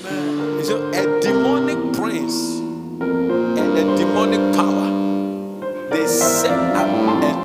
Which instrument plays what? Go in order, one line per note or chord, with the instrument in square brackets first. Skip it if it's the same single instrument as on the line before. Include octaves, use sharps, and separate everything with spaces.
[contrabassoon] D3
[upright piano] A#4
C5
A#4
[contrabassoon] C3 [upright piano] A#4
[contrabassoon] E2
[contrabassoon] F2 [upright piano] A#4
[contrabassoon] A#2 [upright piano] C5
[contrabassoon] G2 [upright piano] A#4
[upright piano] C5
A#4
C5
C5
A#4 D5
[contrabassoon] E2
[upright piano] C5 E5
[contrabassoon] F2 [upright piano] D5 F5
[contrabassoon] G2
[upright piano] E5 G5
[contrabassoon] A2
[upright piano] A5 C6
[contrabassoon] F2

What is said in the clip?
Amen. So a demonic prince and a demonic power, they set up a